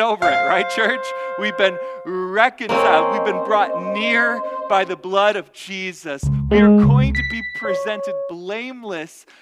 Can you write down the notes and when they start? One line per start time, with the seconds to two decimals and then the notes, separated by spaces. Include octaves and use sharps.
0.22 C5 F5
2.69 A#3 C4 C#4 C5 D#5
6.23 C#2
6.51 G#3
6.83 C#2
7.15 B6
7.65 C#5